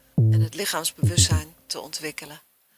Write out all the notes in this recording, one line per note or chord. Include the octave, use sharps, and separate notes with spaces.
A2
G2
F2
E2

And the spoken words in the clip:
en het lichaamsbewustzijn te ontwikkelen.